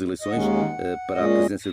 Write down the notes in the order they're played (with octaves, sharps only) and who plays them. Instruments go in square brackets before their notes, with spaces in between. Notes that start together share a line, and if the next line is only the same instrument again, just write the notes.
[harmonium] D#5
D#2 D#3 G#3 C#4 F#5
A#2 G#3 C#4 D#5